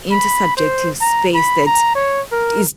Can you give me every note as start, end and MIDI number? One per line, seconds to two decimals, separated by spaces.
0.11 0.53 83
0.57 0.89 72
1.01 1.25 82
1.35 1.65 83
1.66 1.91 82
1.95 2.21 73
2.32 2.63 70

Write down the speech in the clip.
intersubjective space that is